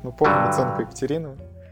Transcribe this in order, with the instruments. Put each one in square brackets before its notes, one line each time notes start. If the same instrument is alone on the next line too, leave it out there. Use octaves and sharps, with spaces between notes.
[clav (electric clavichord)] G2 D3 F#3 G3